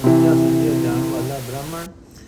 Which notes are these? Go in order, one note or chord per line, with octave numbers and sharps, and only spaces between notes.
C3 E3